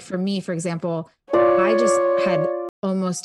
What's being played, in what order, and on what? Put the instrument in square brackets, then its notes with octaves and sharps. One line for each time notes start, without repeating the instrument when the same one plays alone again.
[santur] F4 D5 [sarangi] C#5